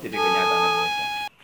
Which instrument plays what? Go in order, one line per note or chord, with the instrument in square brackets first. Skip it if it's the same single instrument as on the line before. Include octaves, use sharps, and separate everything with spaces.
[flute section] A4 D#6 [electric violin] G#5